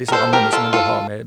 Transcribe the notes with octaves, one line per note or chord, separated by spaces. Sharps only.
A#4
A4 C5
G4 A#4
F4 A4
F4 A4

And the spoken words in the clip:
disse rammene som vi nå har med,